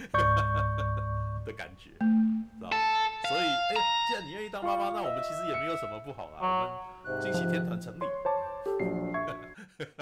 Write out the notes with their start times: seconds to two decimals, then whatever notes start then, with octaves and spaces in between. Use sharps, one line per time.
0.14 C#2 G#2 D5 C#6 G6
2.01 A3
2.72 A4
3.25 F5
3.76 A#5
4.62 F4 F5 C#6
5.05 D#5 E5
5.54 C#7
6.41 F#3
7.05 G#2 C3 F#6
7.34 F3
8.01 C#5 C6
8.25 C5 C#5 A5 D6
8.66 G4 A4
8.80 A#1 F#3 C7
9.14 E5 C#6 G#6